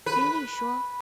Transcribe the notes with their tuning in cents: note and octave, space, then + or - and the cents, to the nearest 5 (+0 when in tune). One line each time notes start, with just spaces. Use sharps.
B4 -5